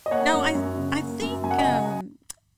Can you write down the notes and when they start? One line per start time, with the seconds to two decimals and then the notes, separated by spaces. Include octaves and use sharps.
0.06 D#5
0.11 A#3 C#5 F#5
0.33 F#2
0.55 F#2
0.77 C#3
1.00 A#3
1.22 F#2
1.44 F#2 G#5
1.51 F#5
1.58 D#5 G#5
1.65 C#3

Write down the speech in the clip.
no, I, I think, um,